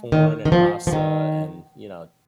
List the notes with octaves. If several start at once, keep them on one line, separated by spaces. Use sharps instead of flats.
D#3
D#3
F3
F3
D#3